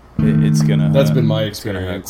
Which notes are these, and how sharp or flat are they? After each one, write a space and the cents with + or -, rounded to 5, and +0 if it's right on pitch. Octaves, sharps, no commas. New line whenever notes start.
D#3 -20 A3 +0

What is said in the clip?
it, it's gonna. That's hurt. been my experience.